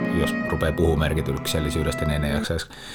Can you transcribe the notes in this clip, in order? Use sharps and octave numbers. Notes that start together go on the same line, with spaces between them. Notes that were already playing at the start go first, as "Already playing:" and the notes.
Already playing: A#2 F3 G#3 C#4 D#5
C3 E3 G#3 B3
E5
A2 F3 A3